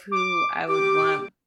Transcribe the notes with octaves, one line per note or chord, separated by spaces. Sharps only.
D6
G4 D6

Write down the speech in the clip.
who I would want